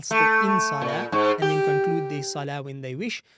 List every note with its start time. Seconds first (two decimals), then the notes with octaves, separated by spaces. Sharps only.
0.11 A3
0.81 A#2
1.12 G#2
1.42 G4